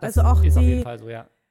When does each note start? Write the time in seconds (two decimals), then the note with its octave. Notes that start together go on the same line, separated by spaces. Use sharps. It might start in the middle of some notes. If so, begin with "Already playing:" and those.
0.16 D#2